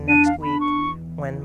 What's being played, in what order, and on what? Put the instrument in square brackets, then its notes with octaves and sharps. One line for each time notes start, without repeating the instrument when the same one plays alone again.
[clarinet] D4 [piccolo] D#7
[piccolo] F5
[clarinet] D4 [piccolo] B5
[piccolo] C#6